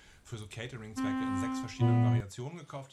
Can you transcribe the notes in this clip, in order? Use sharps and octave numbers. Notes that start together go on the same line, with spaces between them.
C4
A#2 B3